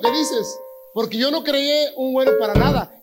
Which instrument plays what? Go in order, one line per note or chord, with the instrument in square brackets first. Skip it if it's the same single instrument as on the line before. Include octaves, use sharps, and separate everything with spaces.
[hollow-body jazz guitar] C5 D5 A#5
[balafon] A4 [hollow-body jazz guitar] C#5
[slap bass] F1 F#3 [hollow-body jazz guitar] D3